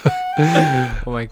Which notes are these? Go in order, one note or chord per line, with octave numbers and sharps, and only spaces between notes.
F#5
G5